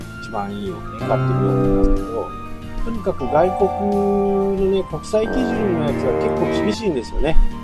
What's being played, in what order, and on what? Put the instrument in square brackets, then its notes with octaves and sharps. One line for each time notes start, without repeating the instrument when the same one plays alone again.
[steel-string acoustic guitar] C3
[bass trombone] G2
[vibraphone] C5 D5 E5 F#5 G5 A5
[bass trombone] F#1
[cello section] A#2
[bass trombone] D#2
[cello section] D#4 E4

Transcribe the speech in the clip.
一番いいのをね、買ってみようかなけど、とにかく外国のね、国際基準のやつは結構厳しいんですよね。